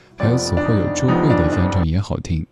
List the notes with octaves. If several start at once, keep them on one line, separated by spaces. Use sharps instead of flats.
F1 F2 F3 B3 D5
D4
D#4
F1 F2 F3 B3 D#4
D4
D4